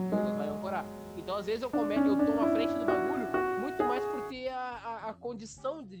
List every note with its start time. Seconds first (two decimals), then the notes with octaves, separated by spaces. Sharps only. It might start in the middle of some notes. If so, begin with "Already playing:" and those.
Already playing: F#3
0.12 G#3
1.73 D4
1.96 C#4
2.19 D4
2.42 E4
2.88 F#4
3.34 F#4
3.80 G#4